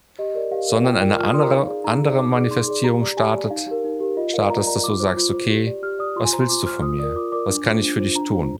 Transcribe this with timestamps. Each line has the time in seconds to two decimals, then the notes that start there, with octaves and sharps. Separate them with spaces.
0.19 G4 D#5
0.35 A#4 D5
0.51 G4 F5
0.68 A#4 D5
0.84 F4 G5
1.01 A#4 D5 G5
1.18 F4 F6
1.26 D#6
1.34 A#4 D5 C6
1.43 A#5
1.51 D#4 F5
1.68 G#4 D5
1.84 D#4 A#5
2.01 G#4 D5
2.18 D#4 D6
2.34 G#4 D5
2.50 D#4 C6
2.68 G#4 D5
2.84 G4 A#5
3.01 D5
3.17 G4 G#5
3.34 D5
3.50 D#4 F5
3.67 G4 A#4
3.84 D#4
4.00 G4 A#4
4.17 F4 D#5
4.33 A#4 D5 F5
4.50 F4 A#5
4.67 A#4 D5 A#5
4.83 F4 D6
5.00 C5 D6
5.17 F4
5.33 C5
5.50 G4
5.67 D5
5.83 G4 F6
5.99 D5 D#6
6.16 F4 C6
6.25 G#5
6.33 C5 A#5
6.41 C6
6.49 F4 D6
6.66 C5 F6
6.82 F4 D#6
6.99 A#4 D5 D#6
7.16 F4 D6
7.32 A#4 D5 D6
7.49 D4
7.66 F4 C5
7.82 D4
7.98 F4 C5
8.15 D4 A#5
8.32 F4 C5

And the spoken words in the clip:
sondern eine andere, andere Manifestierung startet, startest, dass du sagst, okay, was willst du von mir? Was kann ich für dich tun?